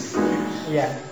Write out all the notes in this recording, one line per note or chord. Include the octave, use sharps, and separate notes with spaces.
A#2 G#3 B3 D#4 F#4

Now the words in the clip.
Iya